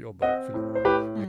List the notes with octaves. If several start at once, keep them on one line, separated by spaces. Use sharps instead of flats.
C4 D#5 F#5
A2
C5
A2 G4 B4